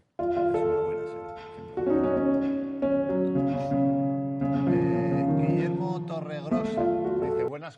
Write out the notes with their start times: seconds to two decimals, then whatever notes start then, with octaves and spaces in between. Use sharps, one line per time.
0.19 F4
0.37 F4
0.54 A4
1.77 F#4
1.86 C#4
1.90 D#4
2.04 C#4
2.17 C#4
2.82 C#4
3.09 F#3
3.35 C#3
3.53 C#3
3.71 C#3
4.41 C#3
4.54 C#3
4.67 F3
4.93 C#3
5.11 C#3
5.28 D#3
5.46 F3
6.51 A3
6.77 F4
7.05 F#4
7.22 A4